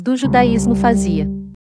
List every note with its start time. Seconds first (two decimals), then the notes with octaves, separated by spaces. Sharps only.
0.25 C#2 G3